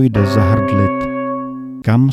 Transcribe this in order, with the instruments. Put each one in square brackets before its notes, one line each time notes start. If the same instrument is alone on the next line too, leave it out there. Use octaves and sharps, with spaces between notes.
[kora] C3 [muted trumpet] C#5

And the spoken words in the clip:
jde zahrdlit, kam